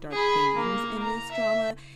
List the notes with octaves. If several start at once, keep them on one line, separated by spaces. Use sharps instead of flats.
G#4 B5
A#3
A#5
E5